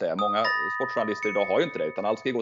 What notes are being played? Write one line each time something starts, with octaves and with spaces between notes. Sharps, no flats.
D#6
B5 A6 A#6
C#7